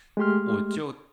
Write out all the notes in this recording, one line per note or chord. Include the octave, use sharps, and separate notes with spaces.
G#3 A3 G4 C6 F6